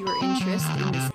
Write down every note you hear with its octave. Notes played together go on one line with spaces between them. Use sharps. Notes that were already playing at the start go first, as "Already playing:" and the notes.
B5
C4
F#3
D#2
C#2
C3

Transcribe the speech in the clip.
your interest in this